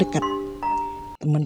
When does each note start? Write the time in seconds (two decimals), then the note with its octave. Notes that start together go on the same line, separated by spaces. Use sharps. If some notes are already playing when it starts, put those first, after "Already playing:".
Already playing: D4 G4 C5
0.22 C6
0.63 A#5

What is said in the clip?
dekat. Teman